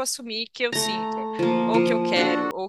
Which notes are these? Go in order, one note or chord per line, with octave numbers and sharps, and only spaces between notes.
A3 A#5
F3 A#3
F3
D4 F#4 A4